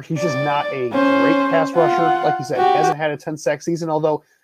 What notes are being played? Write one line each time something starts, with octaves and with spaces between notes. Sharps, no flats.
D5
C#4 C5
F4 F#5
F#4 G4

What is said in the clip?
He's just not a great pass rusher, like you said. Hasn't had a 10 sack season, although